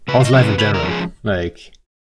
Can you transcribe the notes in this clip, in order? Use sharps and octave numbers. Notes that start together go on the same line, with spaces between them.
C#3 B4
F5
D#5
F3 G#3 C#4
B4
C#3 B4
A#4
F3 G#3 C#4
G#4